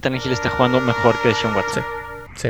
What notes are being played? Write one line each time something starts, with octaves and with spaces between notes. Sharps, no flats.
D4 A#4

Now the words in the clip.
Tannehill está jugando mejor que Sean Watson. Sí.